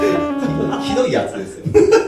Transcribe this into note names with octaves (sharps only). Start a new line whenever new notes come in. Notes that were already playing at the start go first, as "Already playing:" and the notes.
Already playing: D4
C#4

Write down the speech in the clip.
ひどいやつですよ。